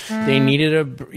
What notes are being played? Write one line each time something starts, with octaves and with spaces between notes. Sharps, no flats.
A3